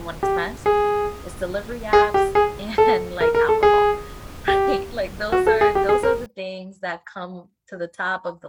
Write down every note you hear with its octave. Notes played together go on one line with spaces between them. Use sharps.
G4
G#4
G#4
G4
G#4
A4
A#4
A#4
A4
G#4
G4
F#4
A4
G#4
G4
G#4
A#4